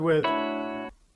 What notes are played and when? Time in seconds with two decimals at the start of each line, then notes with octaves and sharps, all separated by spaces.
0.24 A3 D4 E4 F#4 C#5 B5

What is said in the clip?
with,